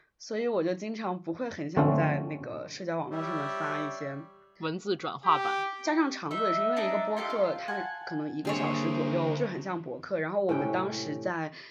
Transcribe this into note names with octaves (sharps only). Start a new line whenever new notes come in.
D3 F3 A3 C4 C#4
G3 C#5 E5
G4
D#4 E5
D4 D#4 E5 A#5
D#4 F4 G4 A4
F4
F#5 G#5 A5
G2 D3 A#3 C4 G#4 C5 C#5
A2 C3 C#4 G5